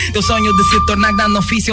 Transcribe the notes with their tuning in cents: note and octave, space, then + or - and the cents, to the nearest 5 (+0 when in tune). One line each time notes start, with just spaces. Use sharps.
D6 +20
D6 +30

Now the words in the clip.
Teu sonho de se tornar grande ofício.